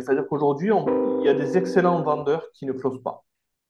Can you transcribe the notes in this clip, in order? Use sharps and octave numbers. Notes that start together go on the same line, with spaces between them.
C4 D#4 G4 A#4 B4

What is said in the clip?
C'est-à-dire qu'aujourd'hui, il y a des excellents vendeurs qui ne closent pas.